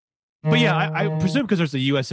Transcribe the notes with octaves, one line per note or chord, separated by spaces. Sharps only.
D#3
D#3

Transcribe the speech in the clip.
but yeah, I, I presume because there's a U.S.